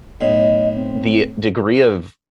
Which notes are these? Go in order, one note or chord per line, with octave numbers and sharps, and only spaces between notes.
B1 A2 D#5
C4